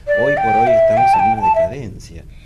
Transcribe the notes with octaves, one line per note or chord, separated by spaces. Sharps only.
D5
G5
E5
G5
A5
G5
G5
A5
E5